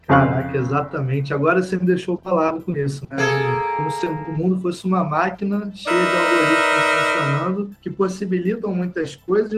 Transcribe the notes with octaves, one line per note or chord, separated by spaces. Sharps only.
F2 C#3 C4 F5 C#6 F#6
A#3 G#4 A4
D#4 A#4 B4 D5 E5